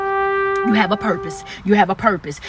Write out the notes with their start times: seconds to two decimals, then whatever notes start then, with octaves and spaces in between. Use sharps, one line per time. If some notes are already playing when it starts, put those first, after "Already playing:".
Already playing: G4
0.98 G4